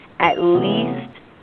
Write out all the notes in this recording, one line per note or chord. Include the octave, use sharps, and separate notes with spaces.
F#3 F5 F7
C3 E3 A3 B3 C#4